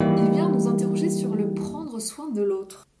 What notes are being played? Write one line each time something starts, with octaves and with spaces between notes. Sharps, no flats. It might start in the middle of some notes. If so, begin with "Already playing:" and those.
E3 G3 A#3 D#4 E4 G4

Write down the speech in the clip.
Il vient nous interroger sur le prendre soin de l'autre.